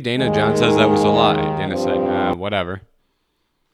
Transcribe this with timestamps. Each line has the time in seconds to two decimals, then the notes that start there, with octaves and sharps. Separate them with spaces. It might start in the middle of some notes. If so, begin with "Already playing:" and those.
0.17 D#2 D#3 G#3
1.67 G2 F3 C4 G4